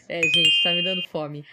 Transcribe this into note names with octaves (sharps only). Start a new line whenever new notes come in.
D#7
G7
F7